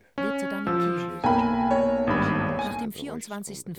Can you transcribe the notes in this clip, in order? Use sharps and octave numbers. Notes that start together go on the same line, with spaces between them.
C#4
F3 E6
B1 A#3 G5 G#5 B5
C#5
G#1 G2 B5
G#5